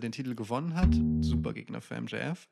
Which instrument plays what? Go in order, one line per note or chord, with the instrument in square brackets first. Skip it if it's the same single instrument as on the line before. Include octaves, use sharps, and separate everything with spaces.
[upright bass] D#2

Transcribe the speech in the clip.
den Titel gewonnen hat, super Gegner für MJF.